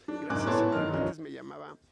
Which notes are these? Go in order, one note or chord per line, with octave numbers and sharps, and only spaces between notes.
D4
F#1 G#2 G#5 D6 F#6
A2 B3 E4 C#5 A5 C6
G2 D#3 D#4 A#4 F6
C2 F3 C#4 D#5